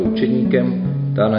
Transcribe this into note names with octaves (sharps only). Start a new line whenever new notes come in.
A3
F#3
C#3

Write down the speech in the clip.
učeníkem, dá na